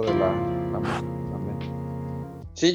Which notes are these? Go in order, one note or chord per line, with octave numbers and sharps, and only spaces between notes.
F2 C#3 F3 A#3 E4 D5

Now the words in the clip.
de la, la música también. Sí,